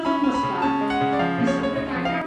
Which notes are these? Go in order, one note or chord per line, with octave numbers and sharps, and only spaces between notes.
C#4 B5
C#4
B5
C#3
C#4 A5
G#3
F#5
C#3
D5
F3 F5
C#3
C#5
D2
C#5
C#3 C#5
F3
F5